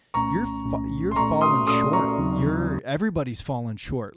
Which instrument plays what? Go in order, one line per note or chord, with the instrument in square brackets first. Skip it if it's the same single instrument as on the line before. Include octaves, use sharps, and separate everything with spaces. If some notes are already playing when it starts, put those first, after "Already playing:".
[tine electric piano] C2 A#2 A3 C#4 [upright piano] A#5 C#6
[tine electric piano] C2 A#2 A3 C#4
[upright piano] C6
[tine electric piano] A#2 A3 C#4 A4 [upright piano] A#5 C#6
[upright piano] C6 D#6
[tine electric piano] A#2 A3 C#4 A4 [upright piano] C6 D#6
[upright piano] A#5 C#6
[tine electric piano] D#2 C#3 F#3 C4 D#4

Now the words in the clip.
you're fa- you're fallen short. Mm-hmm. You're everybody's falling short.